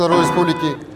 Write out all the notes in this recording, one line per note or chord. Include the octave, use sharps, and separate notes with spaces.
D#2 C#3 F#3 B3 B4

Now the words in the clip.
Народной Республики